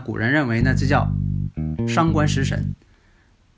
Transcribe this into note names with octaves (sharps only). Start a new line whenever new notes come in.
G1
D#2
A#2
G1